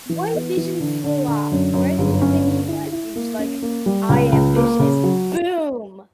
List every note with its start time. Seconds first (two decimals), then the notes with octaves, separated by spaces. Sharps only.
0.09 E3
0.34 B3
0.57 E3
0.80 D3
1.04 D3
1.28 D3
1.51 F#2
1.74 F#2
1.98 G1
2.21 C#4
2.45 D3
2.68 E4
2.92 E4
3.16 A#3
3.39 C#4
3.62 A#3
3.86 G3
4.09 C#2
4.32 C#2
4.56 A#3
4.79 C#3
5.04 F#3